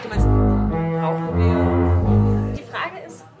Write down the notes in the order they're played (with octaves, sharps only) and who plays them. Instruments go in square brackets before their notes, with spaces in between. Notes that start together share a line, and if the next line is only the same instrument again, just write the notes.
[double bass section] G#1
E3
F2
G#1